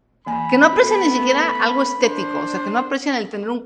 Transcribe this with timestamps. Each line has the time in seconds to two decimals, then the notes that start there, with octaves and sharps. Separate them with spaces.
0.26 E3 A#3 G#5 B5
0.73 A3 B3 F#4 A4
2.00 D4 C5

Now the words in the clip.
que no aprecian ni siquiera algo estético, o sea, que no aprecian el tener un